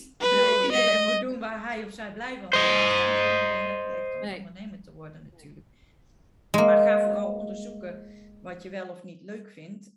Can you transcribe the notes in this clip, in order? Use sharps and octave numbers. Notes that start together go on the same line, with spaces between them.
B4
D#5
C5 D#5
G#3 A#3